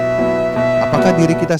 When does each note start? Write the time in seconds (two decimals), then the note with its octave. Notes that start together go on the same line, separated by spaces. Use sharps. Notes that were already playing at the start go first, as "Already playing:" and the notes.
Already playing: B2 F#3 E5
0.18 F#3 B3 E4
0.56 B2 E5
0.94 G3 B3 F#4 E5
1.32 B2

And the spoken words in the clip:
Apakah diri kita